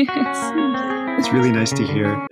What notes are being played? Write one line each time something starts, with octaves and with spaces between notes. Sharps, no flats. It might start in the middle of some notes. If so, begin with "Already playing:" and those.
F#4
C#4
A#3
C#5
C4
G#4
E4
A#3
A#4
C#3
C#3
D3
C#4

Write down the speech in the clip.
Yes it's really nice to hear.